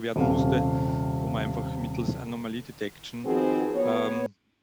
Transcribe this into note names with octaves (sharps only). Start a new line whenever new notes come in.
D#1 C3 F5
D#3 F3 B3 C4 F#4 G#4
B3 C#5